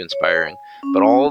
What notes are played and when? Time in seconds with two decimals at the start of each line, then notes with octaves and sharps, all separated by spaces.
0.12 C#5
0.36 G#5
0.83 C#4